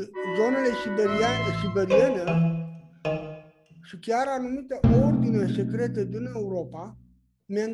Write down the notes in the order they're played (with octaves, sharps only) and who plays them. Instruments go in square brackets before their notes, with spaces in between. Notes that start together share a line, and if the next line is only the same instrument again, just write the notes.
[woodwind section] D4 E4 F#4 [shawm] B5
[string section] A1 C6 [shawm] E5
[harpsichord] C#4 B4 C5
E3
D#3
[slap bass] B1 C3 A3 A#3